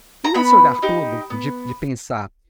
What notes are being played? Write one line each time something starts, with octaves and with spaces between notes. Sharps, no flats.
A#5
B3 B5
D#4 G4
B3